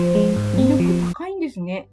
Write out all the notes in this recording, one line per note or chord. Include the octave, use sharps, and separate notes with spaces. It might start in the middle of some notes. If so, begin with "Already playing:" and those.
Already playing: F3 C5
G#3
G#2
C4
F3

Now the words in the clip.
ミルク高いんですね。